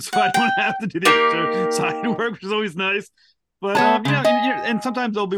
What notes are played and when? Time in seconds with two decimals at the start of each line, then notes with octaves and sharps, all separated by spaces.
0.13 F#5
0.34 G5
1.05 A#3 D#4 G4 A#4
3.75 B3 C#5 A5
4.05 C#3 G#3
4.24 D#5 G#5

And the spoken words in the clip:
so I don't have to do the extra side work, which is always nice. But um, yeah, you know, and sometimes there'll be